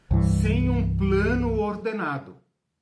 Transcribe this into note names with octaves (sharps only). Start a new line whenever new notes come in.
C2 G2 E3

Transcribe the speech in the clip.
sem um plano ordenado.